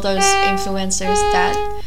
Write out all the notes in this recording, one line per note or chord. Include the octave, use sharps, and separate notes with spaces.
G4
G#4